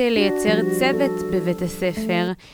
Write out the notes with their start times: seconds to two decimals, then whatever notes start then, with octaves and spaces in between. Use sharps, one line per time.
0.16 D4 F#4
0.47 F3 G3
0.93 A4
1.97 A3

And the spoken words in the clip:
uh, לייצר צוות בבית הספר